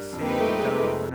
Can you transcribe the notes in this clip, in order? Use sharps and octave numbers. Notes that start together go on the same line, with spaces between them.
G3 A#3 C4 D#4 G4 B4
A3
G#3
A3